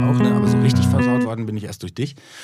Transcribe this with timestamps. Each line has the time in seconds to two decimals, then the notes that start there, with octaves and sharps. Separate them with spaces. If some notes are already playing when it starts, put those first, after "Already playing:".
Already playing: B2
0.20 G#3
0.47 B2
0.74 F#2
0.99 B3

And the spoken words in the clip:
auch, ne? aber so richtig versaut worden bin ich erst durch dich.